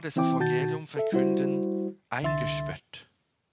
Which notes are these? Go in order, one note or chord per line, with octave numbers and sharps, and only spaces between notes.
E3 C4 E4 G5 D6
B2 D#3 F#4 A5 G6 A6
A4 E5
G3 E4 F#4 C5
C2 D3 E5 C6 A6